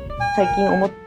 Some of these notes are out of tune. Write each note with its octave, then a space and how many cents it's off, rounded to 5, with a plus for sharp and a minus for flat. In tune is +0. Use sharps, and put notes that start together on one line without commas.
G#5 -45